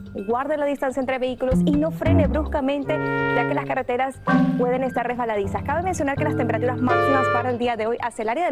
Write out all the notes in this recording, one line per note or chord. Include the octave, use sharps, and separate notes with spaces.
F3
E3
F#2
C#2
C#3 A#4
E3 F#3 B3 C4 D5 C#6
E2 G2
G#2 D3 B3 D#4 A4 G6
F4 G#4 A4 C5 D5